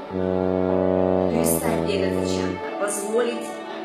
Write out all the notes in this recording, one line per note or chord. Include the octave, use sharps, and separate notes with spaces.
F#2
E2
E2
F#2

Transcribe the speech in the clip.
Перестать бегать зачем-то, позволить